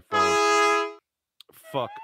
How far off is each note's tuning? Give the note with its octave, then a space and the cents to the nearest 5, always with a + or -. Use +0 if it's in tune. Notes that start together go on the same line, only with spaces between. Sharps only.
E4 +20 G#4 +0